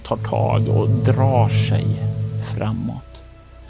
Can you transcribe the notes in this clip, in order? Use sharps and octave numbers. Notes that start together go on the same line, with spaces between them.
G#1 A2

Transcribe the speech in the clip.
tar tag och drar sig framåt.